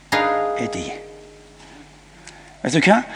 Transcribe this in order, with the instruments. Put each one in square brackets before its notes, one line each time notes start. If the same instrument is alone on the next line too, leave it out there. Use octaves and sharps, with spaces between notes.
[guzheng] D4 D#4 G#4 A#4 B4 F5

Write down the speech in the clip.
er de. Vet du hva?